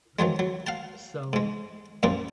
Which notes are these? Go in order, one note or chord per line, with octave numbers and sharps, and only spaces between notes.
D#3 F3 F#3 G#3
F#3
F5 F#5 A5
G#2 G#3
F#2 A#2 F3 G3 A#3